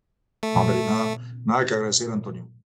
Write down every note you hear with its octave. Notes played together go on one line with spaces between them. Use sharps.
A3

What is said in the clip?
Hombre, nada, nada que agradecer, Antonio.